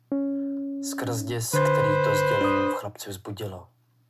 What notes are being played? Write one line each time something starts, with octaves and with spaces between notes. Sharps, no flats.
C#4
D3 B4 C5
D4 D#6